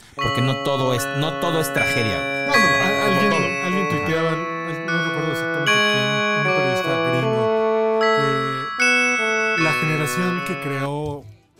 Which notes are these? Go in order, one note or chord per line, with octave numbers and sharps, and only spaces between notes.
C#3 C#6 E6 B6 F#7
F#6 A6 E7
G#6 D7 F#7
C#6 G#6 B6
C#3 G#6 C#7 E7
D3
E3 E6 A6 E7
D6 F#6 C#7
G#3 C#6 G#6 D7 F#7
F#3 D6 G#6 D7
E3
A3 G#6 D7 F#7
E6 G#6 B6
B3 F#6 C#7 E7
A3
B2 C#6 F#6 A6 C#7
C#3 E6 A6 C#7 E7